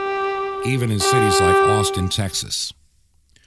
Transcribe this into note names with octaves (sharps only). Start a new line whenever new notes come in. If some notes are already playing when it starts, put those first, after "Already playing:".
Already playing: G4
G4